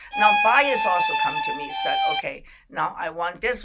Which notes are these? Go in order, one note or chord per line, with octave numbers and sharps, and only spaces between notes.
G#5
A5
G5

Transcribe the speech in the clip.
Now buyers also come to me said, okay, now I want this.